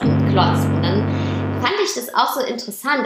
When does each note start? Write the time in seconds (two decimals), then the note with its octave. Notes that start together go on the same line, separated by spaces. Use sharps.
0.03 G2 D3 A3 C4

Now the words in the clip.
und Klotz. Und dann fand ich das auch so interessant.